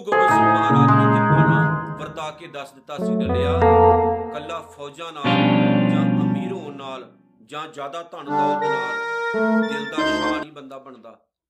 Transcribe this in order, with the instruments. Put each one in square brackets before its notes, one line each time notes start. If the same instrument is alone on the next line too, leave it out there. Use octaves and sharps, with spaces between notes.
[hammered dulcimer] G#4 [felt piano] A4 C5
[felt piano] A2 D#6 [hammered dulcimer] D#4 G#4
[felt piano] A#2 C#3
[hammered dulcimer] G#3
[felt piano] A1 D#2
[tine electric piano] F#3 A3
F2 B3
[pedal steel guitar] A#3 [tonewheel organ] A4
[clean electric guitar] B2 F3 G3 C#4 D4 F4
[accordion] D3 G3 D4
[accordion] A#4 [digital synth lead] A#6
[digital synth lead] A3
A6
[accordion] D2 C6 G6 [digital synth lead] D#4